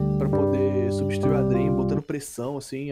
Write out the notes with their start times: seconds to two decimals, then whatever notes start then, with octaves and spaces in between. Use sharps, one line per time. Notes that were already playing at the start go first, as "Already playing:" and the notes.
Already playing: D2 D3 G3 G4
0.32 G2 G3
1.23 C2 C3 G3 G4
1.54 F4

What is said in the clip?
pra poder substituir o Adren, botando pressão, assim.